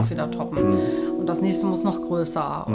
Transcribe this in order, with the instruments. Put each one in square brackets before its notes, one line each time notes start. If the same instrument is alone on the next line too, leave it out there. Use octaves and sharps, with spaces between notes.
[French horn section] F3 A#3
[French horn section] B3 E4 [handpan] D#4 F#4 C#5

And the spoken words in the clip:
auch wieder toppen mhm. und das nächste muss noch größer mhm.